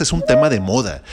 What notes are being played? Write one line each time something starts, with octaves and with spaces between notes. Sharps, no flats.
B3
C#5
D#5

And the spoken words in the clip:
es un tema de moda,